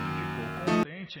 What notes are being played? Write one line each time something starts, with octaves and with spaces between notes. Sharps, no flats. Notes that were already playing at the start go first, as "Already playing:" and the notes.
Already playing: F#2 D#3 F#3 A#3
F3 A3 D#4